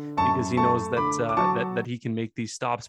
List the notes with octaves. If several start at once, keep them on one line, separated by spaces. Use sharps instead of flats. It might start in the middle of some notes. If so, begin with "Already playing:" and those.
Already playing: D3
F#2 A5 C#6
A3 A5 C#6
D3 B5 D6
D6
F#3 A5 C#6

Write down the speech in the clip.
because he knows that uh, that that he can make these stops.